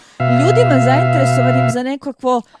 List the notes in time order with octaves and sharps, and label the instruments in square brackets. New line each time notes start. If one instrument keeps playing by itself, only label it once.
[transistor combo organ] B2 E5 F5